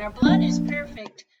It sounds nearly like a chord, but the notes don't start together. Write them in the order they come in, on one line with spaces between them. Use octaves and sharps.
B3 D4 F3 A#3